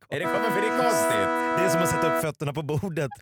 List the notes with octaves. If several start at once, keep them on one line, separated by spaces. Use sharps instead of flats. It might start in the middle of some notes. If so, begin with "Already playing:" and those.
B3 E4 E5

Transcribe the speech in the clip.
Är det, varför är det konstigt? Det är som att sätta upp fötterna på bordet.